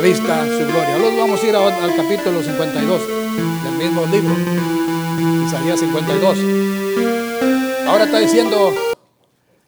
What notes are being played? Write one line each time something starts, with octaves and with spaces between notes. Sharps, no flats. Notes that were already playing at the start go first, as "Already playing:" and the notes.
Already playing: A3
A#3
F4
G4
A4
F4
E4
D4
C4
A3
A3
E3
E3
F3
F3
E3
E3
E3
G3
A#3
C4
D4
E4
D4
E4
G4
A#4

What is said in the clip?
vista su gloria. Ahora vamos a ir al, al capítulo 52 del mismo libro, Isaías 52. Ahora está diciendo,